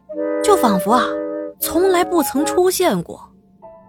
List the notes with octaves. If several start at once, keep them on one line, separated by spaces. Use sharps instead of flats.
D#5
D#4 G#4 B4 D5
D#4 G#4 B4
D#4 G#4 C#5 D#5
D#5
F#5
G#5
D#4 G#4 C#5 G5
G#5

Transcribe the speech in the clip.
就仿佛啊，从来不曾出现过。